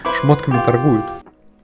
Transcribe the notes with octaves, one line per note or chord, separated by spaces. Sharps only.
E4 B4 C5 D6
F4 G4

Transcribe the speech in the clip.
Шмотками торгуют